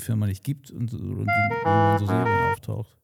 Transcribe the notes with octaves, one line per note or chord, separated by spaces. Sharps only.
F5
A#4
E3
F#2
A#4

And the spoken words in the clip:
Firma nicht gibt und, und die, die, nur in so Serien auftaucht?